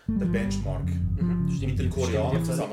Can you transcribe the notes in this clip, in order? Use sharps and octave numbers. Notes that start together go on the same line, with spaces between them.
G1 A3
G3
G1 F3
G3
G1
C#3
F2
G1
G1 F3
C#3
G1
F2
F2
C#3
A1 E3